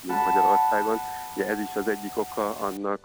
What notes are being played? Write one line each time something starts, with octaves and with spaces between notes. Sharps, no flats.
F#5 A5 B5